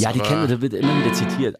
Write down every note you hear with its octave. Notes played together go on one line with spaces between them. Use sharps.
A#2 F#3 A3 E4 F4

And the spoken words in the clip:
Ja, die kennen wir, da wird immer wieder zitiert.